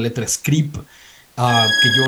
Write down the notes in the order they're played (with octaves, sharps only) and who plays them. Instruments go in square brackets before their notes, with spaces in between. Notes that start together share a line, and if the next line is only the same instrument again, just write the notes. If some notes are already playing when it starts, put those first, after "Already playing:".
[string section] G#6